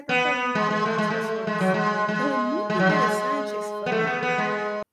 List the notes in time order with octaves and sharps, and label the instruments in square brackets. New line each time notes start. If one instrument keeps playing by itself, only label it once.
[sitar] B3
G#3
G#3
A3
G#3
A3
G#3
F#3
G#3
G#3
G#3
F#3
G#3
B3
A3
B3
B3
G#3